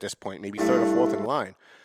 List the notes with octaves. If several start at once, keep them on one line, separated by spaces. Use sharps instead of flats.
G2 A3 E4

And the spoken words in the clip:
this point, maybe third or fourth in line.